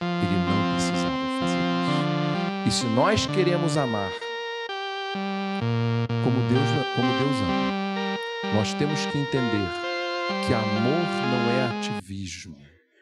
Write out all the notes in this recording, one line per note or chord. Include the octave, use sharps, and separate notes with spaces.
F3
C4
C4
F3
D3
G3
C4
D3
A#4
A#4
G4
G3
A#2
A#2
G4
C4
G3
A#4
G3
A#4
F4
C5
G3
F4
G#3
G#3